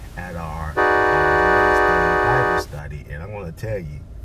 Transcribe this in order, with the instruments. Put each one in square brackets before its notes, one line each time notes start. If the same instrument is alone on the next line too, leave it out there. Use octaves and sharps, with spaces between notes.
[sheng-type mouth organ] D#4 F#4 G#4 B4 D5